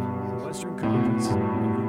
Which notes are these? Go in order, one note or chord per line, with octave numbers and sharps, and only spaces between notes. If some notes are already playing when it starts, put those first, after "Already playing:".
Already playing: G2 B2
A2
B2
A2
A2
G2
A2